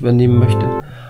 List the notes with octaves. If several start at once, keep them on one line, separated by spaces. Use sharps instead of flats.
G#2 G3 C4 F4 A4 C5